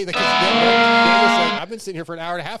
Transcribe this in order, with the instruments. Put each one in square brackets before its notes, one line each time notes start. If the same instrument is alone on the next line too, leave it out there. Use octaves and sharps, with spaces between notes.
[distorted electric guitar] G#3 E5 [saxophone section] B3 D4
[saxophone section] A#3 [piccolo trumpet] F5